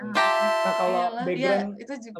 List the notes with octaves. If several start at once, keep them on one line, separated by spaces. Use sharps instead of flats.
F4 G4 E5 A5 A#5 C6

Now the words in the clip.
Hmm. nah kalau Iyalah, background iya, itu juga.